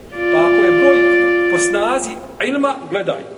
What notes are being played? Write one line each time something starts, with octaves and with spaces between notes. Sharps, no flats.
F4 D5